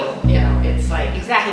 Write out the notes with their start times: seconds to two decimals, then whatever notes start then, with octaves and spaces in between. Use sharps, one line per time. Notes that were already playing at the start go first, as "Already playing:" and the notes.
0.24 B1